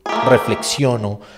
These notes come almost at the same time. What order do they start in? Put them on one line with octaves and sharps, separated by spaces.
G#4 G4 A3 A#3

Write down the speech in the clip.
reflexiono